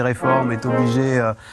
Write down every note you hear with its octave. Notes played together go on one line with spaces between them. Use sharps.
A2 F3 A#3 C#4
D#3 G#3 C4